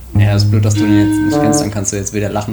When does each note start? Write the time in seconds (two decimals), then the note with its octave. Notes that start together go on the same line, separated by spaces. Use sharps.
0.15 G#2
0.75 D#4
1.32 D3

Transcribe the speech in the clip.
ja, ist blöd, dass du den jetzt nicht kennst, dann kannst du jetzt weder lachen